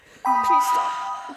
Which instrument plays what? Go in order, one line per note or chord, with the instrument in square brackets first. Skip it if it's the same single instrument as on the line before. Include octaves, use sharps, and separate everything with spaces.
[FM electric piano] G5 B5 D#6